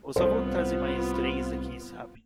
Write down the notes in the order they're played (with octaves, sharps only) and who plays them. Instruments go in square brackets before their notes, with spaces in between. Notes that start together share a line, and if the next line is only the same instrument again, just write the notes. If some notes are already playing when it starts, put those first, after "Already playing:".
[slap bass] C2 A2 [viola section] B3 F4 [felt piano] C5